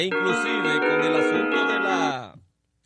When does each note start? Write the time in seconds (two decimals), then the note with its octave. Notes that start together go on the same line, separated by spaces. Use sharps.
0.11 D4 F#4 A#4
0.29 A#3 A4
0.46 D4 F#4 A#4
0.64 B3 A#4
0.82 D#4 G#4 B4
0.99 B3 A4
1.17 D#4 G#4 A#4
1.34 A#3 A4
1.51 C#4 F#4 A4 A#4
1.69 A#3 A4
1.87 C#4 F#4 A4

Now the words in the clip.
E inclusive con el asunto de la